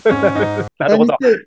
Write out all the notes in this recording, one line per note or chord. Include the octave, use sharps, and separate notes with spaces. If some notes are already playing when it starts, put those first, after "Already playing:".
G#2 C#4
G#2 D#4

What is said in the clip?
なるほど。